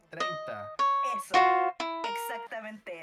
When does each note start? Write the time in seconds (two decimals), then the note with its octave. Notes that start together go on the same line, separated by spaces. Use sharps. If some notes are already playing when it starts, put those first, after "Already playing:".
0.20 D#5
0.79 C#5
1.34 F4 F#4 C5 F5
1.80 E4
2.04 A#4